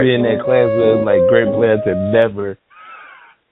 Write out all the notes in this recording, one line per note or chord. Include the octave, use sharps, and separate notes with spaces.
B2 G#3 B3 D5
C#5
F#2 D#3 F#3 A#3
C5
G2 D#3 G#3 C4 C#5
D#5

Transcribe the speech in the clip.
to be in that class where like great players that never